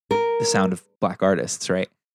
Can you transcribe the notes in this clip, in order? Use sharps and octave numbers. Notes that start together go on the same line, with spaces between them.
A#4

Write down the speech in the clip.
the sound of black artists, right?